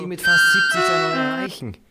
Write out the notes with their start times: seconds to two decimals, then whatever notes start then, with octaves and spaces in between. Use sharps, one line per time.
0.24 F6 G6
0.73 F#4 E5
1.15 C4